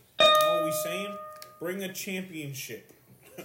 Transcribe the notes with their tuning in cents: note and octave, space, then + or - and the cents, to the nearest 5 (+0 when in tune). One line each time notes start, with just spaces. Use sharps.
D#5 -20